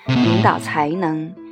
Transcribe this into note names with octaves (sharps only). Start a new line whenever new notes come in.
C3
B2
A2